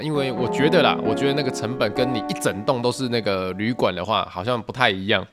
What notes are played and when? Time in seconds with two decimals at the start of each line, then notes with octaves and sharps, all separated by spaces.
0.15 F#3
0.37 F3 G#3
0.60 G#3 B3
1.05 C#4 F4
1.96 D4 F#4